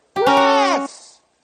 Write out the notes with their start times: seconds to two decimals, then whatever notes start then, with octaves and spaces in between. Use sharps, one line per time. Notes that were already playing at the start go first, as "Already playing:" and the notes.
0.16 G4
0.26 C#4
0.37 F#4